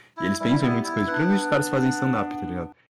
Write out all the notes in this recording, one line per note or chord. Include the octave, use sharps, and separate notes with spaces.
E4
E3 G3 E4
G3 B3 E4
E4
B3 D4 F#5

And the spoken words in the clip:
e eles pensam em muitas coisas. Principalmente os caras fazem stand-up, tá ligado?